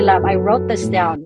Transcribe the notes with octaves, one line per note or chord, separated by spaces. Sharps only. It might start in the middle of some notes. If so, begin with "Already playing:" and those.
Already playing: F#2 F#3 A4 B4
F#2 F#3
A2 F#3